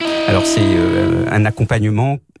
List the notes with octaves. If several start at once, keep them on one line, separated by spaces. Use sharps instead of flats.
E4 D#5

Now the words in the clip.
Alors c'est euh, un accompagnement